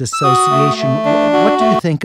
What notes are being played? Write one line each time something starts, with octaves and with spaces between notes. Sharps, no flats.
E6
F#4 D#6
A3
A3
D4
F#4
A3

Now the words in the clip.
association. W- what do you think